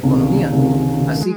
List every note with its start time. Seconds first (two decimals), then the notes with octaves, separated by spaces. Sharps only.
0.03 C#2 C3 D#3
0.52 C#2 C3 D#3
1.00 C3 D#3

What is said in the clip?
economía. Así